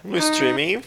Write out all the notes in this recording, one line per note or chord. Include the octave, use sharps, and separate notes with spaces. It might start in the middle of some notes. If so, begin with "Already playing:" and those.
D#4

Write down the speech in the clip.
no streaming